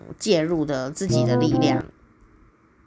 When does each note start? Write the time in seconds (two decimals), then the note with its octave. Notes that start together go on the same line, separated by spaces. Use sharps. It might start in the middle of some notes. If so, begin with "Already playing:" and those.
1.09 B2 D#3 A3 F4
1.29 B3
1.52 C4 D#4 E4